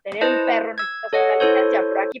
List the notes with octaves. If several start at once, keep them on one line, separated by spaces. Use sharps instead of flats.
E4 B4 C5 D#5 A5
E6 G#6
A4 C#5 D#5 F#5
E4 A4 C5 C#5